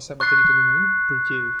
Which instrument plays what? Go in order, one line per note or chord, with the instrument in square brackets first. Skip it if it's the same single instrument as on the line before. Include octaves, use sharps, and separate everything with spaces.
[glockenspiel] C#6 F#6 A6 C7